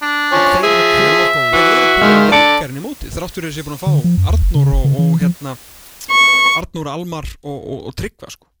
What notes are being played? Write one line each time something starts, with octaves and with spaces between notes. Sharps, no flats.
D4
F3 C#5 G#5
F3 G#4 E5
E3 F#4
D#3 G#3 F5
D3 D5 A5 C#7
D3
F3
F#2
D#2
F#1
C#3
F#1
C#3
E3
F3
C#6